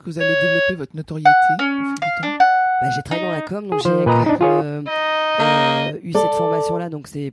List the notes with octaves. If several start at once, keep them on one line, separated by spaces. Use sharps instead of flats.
C#5
F#5
C#4
F5
D4
F#5
D#4
G#4
F3 C5
A#2 B4 D#5 A#5
D4 D#4
F4 G#4 C#5
D#4 D#5
A#3
A4 D5